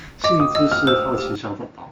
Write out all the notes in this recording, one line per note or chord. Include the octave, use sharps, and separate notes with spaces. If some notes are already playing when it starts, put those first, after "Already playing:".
D#5 D6
D#6
D#5 E6
F6
C5 E6
G4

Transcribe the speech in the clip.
性知识好奇小宝宝。